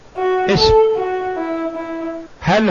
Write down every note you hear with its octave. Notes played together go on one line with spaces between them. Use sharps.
F#4
A4
F#4
E4
E4